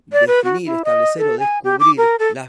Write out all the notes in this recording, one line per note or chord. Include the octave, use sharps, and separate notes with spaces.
D5
B4
F#4
E4
D#5
A4
G#5
G4
D6
A#4
A4